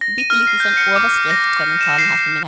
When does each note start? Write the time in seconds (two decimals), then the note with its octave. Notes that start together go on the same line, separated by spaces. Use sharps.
0.01 A#6
0.18 D#7
0.30 F6
0.47 C7
0.60 G6
0.77 C#7
0.96 D6
1.31 A#6
1.57 D6
1.81 E7
1.98 C7